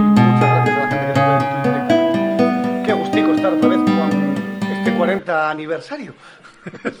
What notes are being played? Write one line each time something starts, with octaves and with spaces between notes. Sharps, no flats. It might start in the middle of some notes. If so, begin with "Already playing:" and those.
Already playing: G#3
B2
G#4
G#4
C#3
C#3
C#3
B3
E4
G3
B3
G3
G4
D#4
D#4
B3
G3
G3
G3
G3
A#3